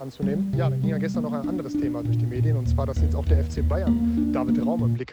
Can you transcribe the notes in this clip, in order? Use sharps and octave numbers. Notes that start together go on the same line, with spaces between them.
G3
C3
G3
A#3
D4
D4
A#2
A#2
D#2
D#2
D#2
D#2
A#3
D4
A#3
A#2